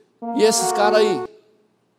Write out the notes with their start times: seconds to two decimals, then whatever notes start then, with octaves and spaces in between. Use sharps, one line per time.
0.23 A#3
0.59 F#4 A4 F#5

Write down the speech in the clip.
e esses caras aí?